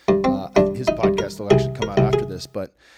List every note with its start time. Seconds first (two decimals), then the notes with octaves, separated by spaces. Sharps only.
0.08 G2
0.24 C4
0.56 G2 D4
0.88 D#4
1.04 G2
1.18 A#4
1.50 C2 G#4
1.82 A#4
1.97 C2
2.13 G#4